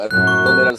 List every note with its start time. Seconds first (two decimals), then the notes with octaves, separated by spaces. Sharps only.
0.10 F#2 A2 F#6
0.27 C#6
0.46 F#6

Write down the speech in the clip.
ver dónde era El